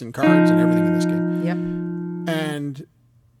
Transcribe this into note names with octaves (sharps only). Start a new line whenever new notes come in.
F3 D#4